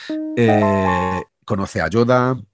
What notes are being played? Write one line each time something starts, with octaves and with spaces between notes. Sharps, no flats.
D#4
D#4 D#5 E5 F#5 G5
E5 A5 C6
G#5 A5 C6 C#6